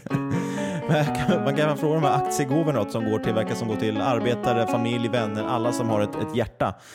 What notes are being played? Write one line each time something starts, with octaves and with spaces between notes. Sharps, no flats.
C#3
A#3
D4
A#3
B2
G#3
C#4
C#4
F#4
A3
C#4
A3
C4
F#3
A3
C4
C#4
G#3
F#4
C#4
C#4
A3
E4
C#4
D#3
D#3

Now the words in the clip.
man. Men kan- Man kan fråga de här aktiegåvorna som går till, verkar som går till arbetare, familj, vänner, alla som har ett, ett hjärta